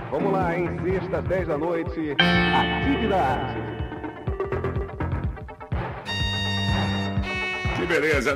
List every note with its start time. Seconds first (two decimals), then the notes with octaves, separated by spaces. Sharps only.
0.19 E3 B3 C#4 D#4 F4 A4
2.20 D2 A#2 D3 F3 F#4 A4 G5
6.06 G2 A#5
7.23 F#4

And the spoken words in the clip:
Vamos lá, hein? Sexta, 10 da noite, atividade. Que beleza,